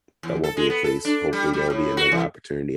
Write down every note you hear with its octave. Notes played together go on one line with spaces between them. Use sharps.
E2
A4
G#3
B3
A4
D4
G3
G3
A2
F#4
E3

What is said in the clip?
that won't be the case. Hopefully, there will be another opportunity.